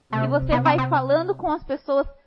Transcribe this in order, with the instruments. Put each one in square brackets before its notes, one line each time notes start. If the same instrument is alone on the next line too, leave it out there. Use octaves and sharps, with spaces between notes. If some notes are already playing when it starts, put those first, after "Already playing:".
[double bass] C3 [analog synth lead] A3
[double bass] C3 [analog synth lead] B3
[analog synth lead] C4
C4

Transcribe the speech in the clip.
E você vai falando com as pessoas,